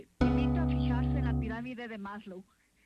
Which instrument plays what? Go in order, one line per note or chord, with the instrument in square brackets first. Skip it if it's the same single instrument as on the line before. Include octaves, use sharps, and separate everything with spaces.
[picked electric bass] C#2 B3